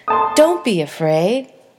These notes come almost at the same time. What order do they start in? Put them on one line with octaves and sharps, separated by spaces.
D#6 A5 C6